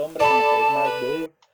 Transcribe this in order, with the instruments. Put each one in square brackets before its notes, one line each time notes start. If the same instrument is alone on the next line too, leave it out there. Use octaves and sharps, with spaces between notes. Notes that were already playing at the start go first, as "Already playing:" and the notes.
[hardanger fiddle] A4 [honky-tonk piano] D5 B5 [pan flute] A5
[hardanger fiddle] B4